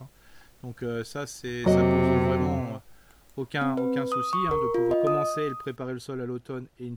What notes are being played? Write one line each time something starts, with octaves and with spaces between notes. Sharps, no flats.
F2 C3 F#3 A#3 F#4 D#5
C4
B4
D#6
C#6
A#4
F4
D#5
D#6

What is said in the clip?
Hein. Donc ça, ça pose vraiment aucun, aucun souci hein, de pouvoir commencer et préparer le sol à l'automne et une